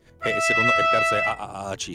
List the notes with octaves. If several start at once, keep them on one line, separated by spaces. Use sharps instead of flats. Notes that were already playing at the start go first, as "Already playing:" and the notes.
E5